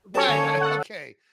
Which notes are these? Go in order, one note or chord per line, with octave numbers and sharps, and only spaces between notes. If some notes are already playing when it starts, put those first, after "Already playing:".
F#3 C#4 G4 A4 C#5 A5
D3 A#3 D#4
A4 F#5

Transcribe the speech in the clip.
Right. Okay.